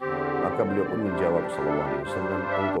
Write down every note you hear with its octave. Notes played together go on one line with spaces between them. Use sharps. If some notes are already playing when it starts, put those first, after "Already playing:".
E2 D3 C4 G4
A4
C5
D5
C3 G3 D4 C5
G4
G4
G4
A4
G4
G2 G3 D4 C5
E5